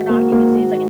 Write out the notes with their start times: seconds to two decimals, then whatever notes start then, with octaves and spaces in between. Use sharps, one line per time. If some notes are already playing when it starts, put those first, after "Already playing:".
Already playing: G#2 D#3 G#3 F#4
0.09 A#3
0.32 A#3